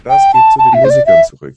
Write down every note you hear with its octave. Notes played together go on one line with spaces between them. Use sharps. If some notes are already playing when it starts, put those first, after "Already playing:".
G5
A5
A5
E5
C5
D5
E5